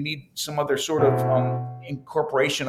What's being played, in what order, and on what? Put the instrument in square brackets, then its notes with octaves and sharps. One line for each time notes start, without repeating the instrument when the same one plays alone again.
[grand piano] B2 A3 C4 E4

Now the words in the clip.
need some other sort of um, incorporation